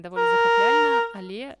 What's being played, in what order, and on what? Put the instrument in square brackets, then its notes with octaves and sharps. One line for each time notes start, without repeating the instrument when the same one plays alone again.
[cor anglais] A#4